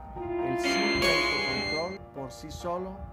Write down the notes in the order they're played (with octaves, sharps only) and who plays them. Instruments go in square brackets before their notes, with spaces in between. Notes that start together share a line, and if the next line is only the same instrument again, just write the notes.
[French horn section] E4 F4
[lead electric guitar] G3 C#4 [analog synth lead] C7
[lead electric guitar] G#3 [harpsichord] C#5 C#6
[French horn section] G2